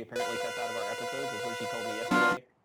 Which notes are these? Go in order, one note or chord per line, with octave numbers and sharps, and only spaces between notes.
B4 F5
F#3 B3 D4 F4